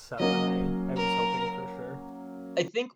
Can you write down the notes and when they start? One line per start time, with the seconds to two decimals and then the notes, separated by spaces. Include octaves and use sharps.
0.19 F#3 A#3 C#4 D#5
0.97 A#4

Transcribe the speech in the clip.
set than I, I was hoping for sure. I think